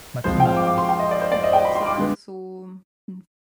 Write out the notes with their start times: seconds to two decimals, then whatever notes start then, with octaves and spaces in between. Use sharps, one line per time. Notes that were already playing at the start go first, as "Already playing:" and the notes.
0.24 F3 G#3 C4 C5
0.40 G5
0.45 F5
0.57 D6
0.67 D6
0.78 C6
0.89 G5
0.99 D#5
1.11 D5
1.21 C5
1.32 D5
1.43 D#5
1.53 G5
1.65 B5
1.75 C6
1.86 D6
1.97 D3 G#3 B3